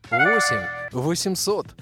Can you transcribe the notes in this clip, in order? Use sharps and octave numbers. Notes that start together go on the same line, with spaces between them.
F5
F#5
D5